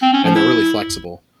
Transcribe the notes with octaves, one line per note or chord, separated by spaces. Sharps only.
C4
C#4
F3
E4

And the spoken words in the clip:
and they're really flexible.